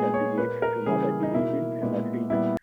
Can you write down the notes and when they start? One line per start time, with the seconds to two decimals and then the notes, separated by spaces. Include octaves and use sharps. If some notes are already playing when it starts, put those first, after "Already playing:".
Already playing: A#2 G#3 B3 G#4
0.14 C#5
0.38 A#2 A#3 B4
0.62 A#4
0.86 C#3 E3 G3 A#3 G#4
1.23 D#4
1.33 B2 A#3 E4
1.82 A#2 G#3 B3
2.30 A#2 G3 B3 E4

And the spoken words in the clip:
I believe in what I believe in, and I think